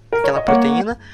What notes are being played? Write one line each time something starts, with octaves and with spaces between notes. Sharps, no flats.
A#4
C#5
D#5
A#3 C#5 F#5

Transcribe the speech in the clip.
aquela proteína